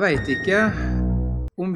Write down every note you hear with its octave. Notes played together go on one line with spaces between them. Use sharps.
A#6
B1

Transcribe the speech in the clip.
veit ikke om